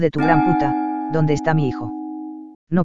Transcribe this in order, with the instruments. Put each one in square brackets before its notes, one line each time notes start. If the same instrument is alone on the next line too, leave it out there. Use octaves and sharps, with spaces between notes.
[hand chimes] C4 D#4 F#5 G#5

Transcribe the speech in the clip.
de tu gran puta, ¿dónde está mi hijo? No